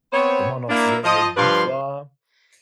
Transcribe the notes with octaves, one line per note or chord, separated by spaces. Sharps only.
B3 C4 C5 C#5
A#3 D4 E4
F3 D#5
G2 F3 G3 B4 F5 C6